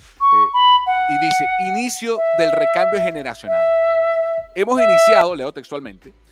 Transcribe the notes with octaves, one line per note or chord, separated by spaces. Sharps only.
C#6
B5
F#5
E5
E5
E5